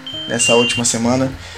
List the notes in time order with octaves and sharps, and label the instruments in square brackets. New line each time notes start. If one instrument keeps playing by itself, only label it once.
[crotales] G7
F7
G7
F7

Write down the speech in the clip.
nessa última semana.